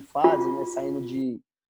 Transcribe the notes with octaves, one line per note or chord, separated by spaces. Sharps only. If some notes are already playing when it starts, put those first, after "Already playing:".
F4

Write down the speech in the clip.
fase, né, saindo de